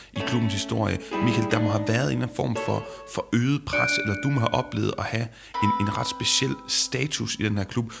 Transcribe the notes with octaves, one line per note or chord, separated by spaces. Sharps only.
A3 C#4
G3 E4 G#4
D4 D#4
A4 C#5
D4 D5 F#6 C#7 D7
C4 B4 B5